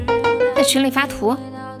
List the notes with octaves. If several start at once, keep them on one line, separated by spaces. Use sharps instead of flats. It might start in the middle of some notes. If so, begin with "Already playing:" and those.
A#4
A#4
B4
C#5